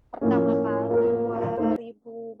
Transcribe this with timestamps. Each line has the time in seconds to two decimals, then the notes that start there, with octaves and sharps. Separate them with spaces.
0.21 A2 F3 A#3 C#4
0.89 A#3 F4 A#4
1.57 A3 D#4 A4 C5